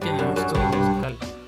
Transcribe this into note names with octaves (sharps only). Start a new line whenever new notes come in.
G2
F#2
F#2
G2
G2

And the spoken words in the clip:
tienen un estudio musical,